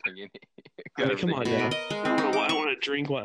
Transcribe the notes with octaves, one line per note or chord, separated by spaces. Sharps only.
B2
A#4
D#5
G#3
C4
D#4
D6
C#6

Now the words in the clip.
everything you need. I mean, come on now. I don't want to I don't want to drink one.